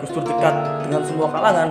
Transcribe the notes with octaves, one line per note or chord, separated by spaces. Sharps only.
F4
A#3
D3
E5
G#4
B3
F#4
C5
B3
F5
B3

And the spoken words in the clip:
Gus Dur dekat dengan semua kalangan